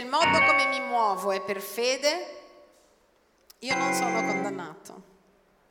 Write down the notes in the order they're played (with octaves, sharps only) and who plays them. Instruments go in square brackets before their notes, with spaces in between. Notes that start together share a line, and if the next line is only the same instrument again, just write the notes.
[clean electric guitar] F#2 B2 D3 F#4 A#5
C#5 G5
[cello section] C#3 C#4 E4 [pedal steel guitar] F#3 B4 C5 [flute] G5 [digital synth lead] C7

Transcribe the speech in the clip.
il modo come mi muovo è per fede, io non sono condannato.